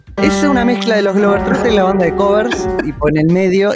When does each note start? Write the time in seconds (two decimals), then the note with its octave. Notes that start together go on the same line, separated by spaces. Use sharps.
0.18 G3 G4
1.20 F4
1.27 F#3 F#4
1.40 G3 G4
1.54 G#3 G#4
1.68 G3 G4
1.81 F#4
1.95 G4
2.07 F#4
2.20 G4
2.32 F#4
2.46 G4
2.58 F#3 F#4